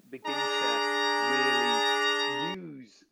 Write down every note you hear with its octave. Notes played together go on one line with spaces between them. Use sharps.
D4 G#4 A#5